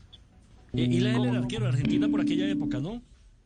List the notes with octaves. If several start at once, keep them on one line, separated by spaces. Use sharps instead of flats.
B2
B2
C3 G#3 A3 D4